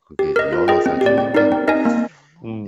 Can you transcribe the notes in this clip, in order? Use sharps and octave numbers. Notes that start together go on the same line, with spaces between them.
G4
A#4 D#5
F4
G#4 D#5 G5
C4
G4
D5
C4
D#4 A#4 D5
C4
D#4 A#4 D#5 G#5
A#3